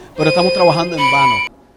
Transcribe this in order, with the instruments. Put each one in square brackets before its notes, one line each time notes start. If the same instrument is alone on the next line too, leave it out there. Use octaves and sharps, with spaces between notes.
[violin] C5 D#7
[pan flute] B5 [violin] C#7 D7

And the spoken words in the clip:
pero estamos trabajando en vano.